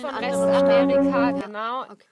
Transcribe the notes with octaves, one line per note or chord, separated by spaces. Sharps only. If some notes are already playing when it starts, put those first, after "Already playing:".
F#3 C#4